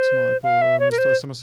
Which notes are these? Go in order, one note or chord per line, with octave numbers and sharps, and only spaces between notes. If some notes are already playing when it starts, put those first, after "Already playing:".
Already playing: C5
F5
E5
C#5
A#4
C5